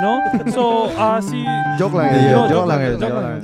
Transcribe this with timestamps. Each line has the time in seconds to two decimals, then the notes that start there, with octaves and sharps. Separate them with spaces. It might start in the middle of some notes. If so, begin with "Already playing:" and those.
Already playing: G5
0.13 D4
0.32 D3
0.51 B3
0.70 B3
0.89 E4
1.09 G3
1.27 D3
1.46 D3 G5
1.65 D3
1.84 D3
2.03 A3 G5
2.23 D3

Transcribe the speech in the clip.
know? So, uh si Joke lang yun. yun. No, joke lang yun, joke joke lang, lang.